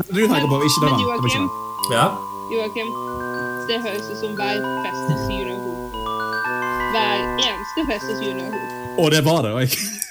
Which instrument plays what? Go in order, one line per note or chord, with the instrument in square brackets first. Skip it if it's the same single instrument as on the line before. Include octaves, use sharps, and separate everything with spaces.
[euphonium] A2 [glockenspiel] B5
[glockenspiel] A5
C6
D6
C6
[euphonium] A2
[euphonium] G2 [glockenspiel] B5
[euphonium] G2
[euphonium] B2 [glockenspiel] C6
[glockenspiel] D6
F#6
G6
G6
[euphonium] A2
[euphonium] C3 [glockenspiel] F#6
[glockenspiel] G6
B5
A5
[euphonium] C3
B2
[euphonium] A2 [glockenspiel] B5
[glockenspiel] D6
F#6
G6
[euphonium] B2 [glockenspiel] A5 A6
[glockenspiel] C6 C7
B5 B6
[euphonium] B2 [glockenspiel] A5 A6
[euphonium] C3 [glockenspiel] G6
[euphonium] B2 [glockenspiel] A5 A6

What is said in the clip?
du tenker på ikke det men var, det Joakim. Ja? Joakim, det høres ut som hver fest hos You Know Who. Hver eneste fest hos You Know Who. Og det var det òg.